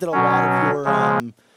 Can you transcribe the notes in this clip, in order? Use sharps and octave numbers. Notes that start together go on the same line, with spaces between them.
B2 F#3 C#4
C#3 F3 G#3